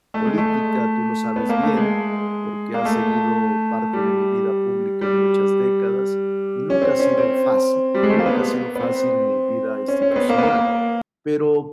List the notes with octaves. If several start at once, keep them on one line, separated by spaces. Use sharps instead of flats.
A3
G#3
A3
B3
A#3
A3
G#3
A#3
A3
G3
G3
C#4
C4
C#4
C4
G3
G#3
A3
A#3
B3
B3
C4
C#4
C#4
C4
B3
A#3
B3
A#3